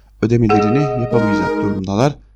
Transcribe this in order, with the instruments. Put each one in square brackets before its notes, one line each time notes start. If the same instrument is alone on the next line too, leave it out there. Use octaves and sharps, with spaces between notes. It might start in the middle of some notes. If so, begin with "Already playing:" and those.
[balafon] G#4 F#5 [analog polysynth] D#5
[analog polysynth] G#3 D#4 [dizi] A#4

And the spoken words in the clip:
ödemelerini yapamayacak durumdalar.